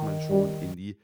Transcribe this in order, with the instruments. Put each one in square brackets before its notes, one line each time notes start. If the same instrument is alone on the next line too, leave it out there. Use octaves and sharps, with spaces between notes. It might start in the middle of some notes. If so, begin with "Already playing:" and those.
Already playing: [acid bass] D#3
[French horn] G3